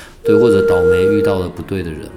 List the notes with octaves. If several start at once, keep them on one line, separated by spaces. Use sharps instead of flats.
A#4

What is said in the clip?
对，或者倒霉遇到了不对的人。